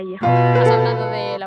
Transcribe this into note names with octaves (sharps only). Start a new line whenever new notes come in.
B2 F4
B4
A4